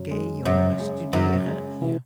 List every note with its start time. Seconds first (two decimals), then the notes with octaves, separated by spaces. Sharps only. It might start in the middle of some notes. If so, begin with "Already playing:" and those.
Already playing: F#2
0.11 G#3
0.45 F#2 C#3
0.79 G#3
1.13 F#2 C#3
1.47 G#3
1.82 E3